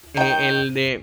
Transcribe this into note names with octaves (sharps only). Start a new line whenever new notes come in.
D#3 G5 G6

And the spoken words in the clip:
eh, el de